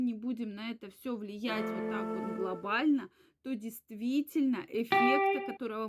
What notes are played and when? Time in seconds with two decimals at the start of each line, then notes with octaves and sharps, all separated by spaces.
1.47 F3 A3 A4 D5
4.92 G4